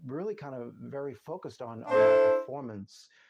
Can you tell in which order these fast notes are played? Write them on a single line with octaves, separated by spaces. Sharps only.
D4 C5 A4 E4